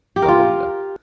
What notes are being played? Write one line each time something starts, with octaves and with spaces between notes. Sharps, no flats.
G4
A#4
F4